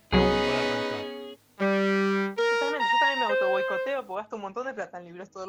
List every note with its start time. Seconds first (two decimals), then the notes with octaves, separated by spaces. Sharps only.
0.12 C2 F#3 B3 C#4 D#4 G#4 B4
1.60 G3
2.37 A#4
2.80 A#5
3.30 C5